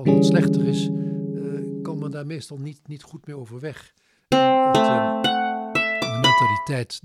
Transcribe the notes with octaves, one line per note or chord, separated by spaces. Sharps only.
D3 E3 G3 C#4 G#4
C4
A3
F#5
E5
D6
B5